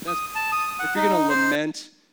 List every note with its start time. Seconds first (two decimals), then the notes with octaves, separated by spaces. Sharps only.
0.08 D#6
0.35 A5
0.52 D#6
0.79 F#5
0.96 D#4
1.29 C5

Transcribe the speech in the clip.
That's if you're going to lament,